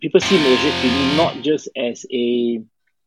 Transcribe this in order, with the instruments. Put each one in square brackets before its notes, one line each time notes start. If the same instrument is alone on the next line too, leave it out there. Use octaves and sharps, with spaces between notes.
[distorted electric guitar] C3 F3